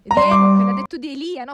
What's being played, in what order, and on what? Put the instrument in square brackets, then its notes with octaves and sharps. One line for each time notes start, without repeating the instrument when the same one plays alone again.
[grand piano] A#5
[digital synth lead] G3 [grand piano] C6
[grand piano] D6